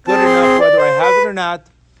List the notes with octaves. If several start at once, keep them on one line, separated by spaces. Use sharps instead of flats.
C4 G#4 A5
C6
C6
D5
C5
B4